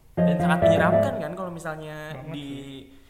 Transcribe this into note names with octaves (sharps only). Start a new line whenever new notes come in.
F3 C#5 D#5
F3
G#2 D5 E5
D#5 F5
G#2
D5 E5